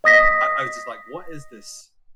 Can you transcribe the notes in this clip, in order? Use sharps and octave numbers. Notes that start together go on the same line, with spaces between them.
D#5 D#6 A#6 B6